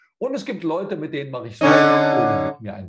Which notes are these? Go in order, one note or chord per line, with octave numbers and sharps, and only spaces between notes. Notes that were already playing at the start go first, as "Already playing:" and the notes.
D3 C#4 D#4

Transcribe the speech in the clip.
Und es gibt Leute, mit denen mache ich Smalltalk, ohne mit mir ein